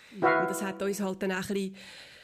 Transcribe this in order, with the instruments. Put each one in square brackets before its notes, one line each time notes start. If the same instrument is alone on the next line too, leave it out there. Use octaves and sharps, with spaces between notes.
[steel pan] E4 F#4 B4 E5 F5